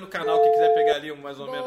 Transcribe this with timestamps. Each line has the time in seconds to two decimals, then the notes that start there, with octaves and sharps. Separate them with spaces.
0.23 A4 F5